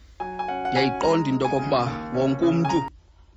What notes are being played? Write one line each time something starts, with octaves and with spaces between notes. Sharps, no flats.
F#3 G#5
G#5
C#4 F#5
F#5
C#4 G#5
G#3 A#5
G#3
G#5
C#3
D#2
C#4
C#3
G#5
A#5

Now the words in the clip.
ndiyayiqonda into okokuba wonke umntu